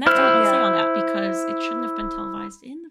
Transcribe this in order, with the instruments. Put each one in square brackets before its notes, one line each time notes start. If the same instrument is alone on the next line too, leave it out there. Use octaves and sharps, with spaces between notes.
[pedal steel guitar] E4 C5 F6